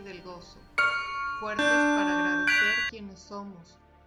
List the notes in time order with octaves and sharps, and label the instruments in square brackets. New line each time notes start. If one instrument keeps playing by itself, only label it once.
[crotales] C#6 [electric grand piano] F6 C#7
[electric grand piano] D4 [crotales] G6
[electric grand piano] F#6 D7 [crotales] G#6 B6 F7